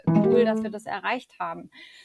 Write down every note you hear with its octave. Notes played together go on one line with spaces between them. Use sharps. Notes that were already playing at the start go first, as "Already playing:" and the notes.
E3
G#3
G4
A3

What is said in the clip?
cool, dass wir das erreicht haben.